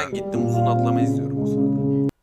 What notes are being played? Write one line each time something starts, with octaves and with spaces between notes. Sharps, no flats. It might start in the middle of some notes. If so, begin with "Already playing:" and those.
G3
A#2
F4
C4
C#3
C#3
G#3
C#3
C#3